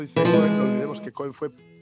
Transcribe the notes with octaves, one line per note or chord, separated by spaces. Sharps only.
E3
F3
G#3